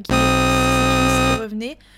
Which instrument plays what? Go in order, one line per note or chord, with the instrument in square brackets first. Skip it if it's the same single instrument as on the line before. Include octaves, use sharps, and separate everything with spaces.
[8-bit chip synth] B1 C4 D#6